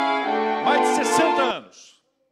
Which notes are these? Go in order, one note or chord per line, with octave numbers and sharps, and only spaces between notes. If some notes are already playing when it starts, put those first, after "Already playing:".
Already playing: C#4 E4 G#4 F5
A3 D4 F#4 G5
B3 D4 F4 A4
A#3 D4 F4 A5